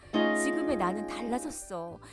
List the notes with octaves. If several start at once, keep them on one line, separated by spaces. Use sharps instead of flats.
A3 C#4 D#4 F4 G#4 D#5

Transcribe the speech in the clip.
지금의 나는 달라졌어.